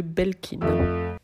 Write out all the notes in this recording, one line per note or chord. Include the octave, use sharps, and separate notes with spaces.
F2 A3 E5 E6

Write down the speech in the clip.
Belkin.